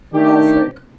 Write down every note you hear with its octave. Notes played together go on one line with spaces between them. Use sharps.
D#3 A3 D4 G4